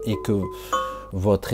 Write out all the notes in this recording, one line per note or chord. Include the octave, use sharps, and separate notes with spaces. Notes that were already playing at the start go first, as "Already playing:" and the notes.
Already playing: A4
F#4
F#4
C5 C#6 D#6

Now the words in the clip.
et que votre